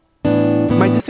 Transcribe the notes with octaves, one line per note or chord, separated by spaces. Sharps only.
A2 E3 B3 D4
A2 E3 B3 D4